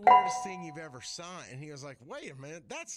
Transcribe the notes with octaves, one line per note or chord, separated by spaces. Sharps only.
F#5 B5